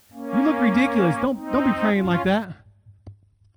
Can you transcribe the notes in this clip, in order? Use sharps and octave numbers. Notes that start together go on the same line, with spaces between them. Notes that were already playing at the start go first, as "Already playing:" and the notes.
A#3 C#4
C4 D#4
C#4 F4